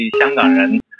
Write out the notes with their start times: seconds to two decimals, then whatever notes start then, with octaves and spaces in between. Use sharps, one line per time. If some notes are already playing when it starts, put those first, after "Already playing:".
0.14 G#4
0.42 C4